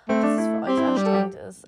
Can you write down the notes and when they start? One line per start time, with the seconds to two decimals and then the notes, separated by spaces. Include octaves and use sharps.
0.09 A3 C4
0.23 D4
0.38 E4
0.67 C4 G4
0.77 E4
0.87 D4
0.97 G3 G4
1.06 A4
1.14 G4